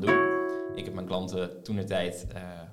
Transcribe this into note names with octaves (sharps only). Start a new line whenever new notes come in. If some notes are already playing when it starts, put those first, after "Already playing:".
E4 F#4 C#5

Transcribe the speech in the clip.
doen. Ik heb mijn klanten toen de tijd eh,